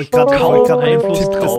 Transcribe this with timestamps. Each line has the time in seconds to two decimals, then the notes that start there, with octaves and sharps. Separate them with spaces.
0.13 B3
0.26 C#4
0.39 B3
0.52 B3
0.69 B3
0.82 B3
0.86 A#3
1.03 G3